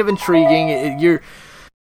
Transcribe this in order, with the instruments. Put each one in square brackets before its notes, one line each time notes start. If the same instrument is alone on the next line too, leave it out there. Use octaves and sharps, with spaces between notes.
[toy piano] B5
G#5
E5
F5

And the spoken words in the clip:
of intriguing. It, you're,